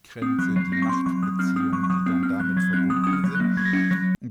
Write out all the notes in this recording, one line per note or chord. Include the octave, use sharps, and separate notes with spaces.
C4 D#6
F#3 F#6
F#3 C7
C4 A#6
C#6
C4 C6
F#3 C#6
F#3 D#6
C4 F6
C4 D#6
F#3 C#6
C#6
F#3 D#6
C4 D#6
C4 F6
F#3 F#6
F#3 G#6
C4 F#6
F#3 D#6
C#4 D#6
F6
F#3
F#6
A#3
F#3 G#6
A#6
C#4 G#6
F#3 A#6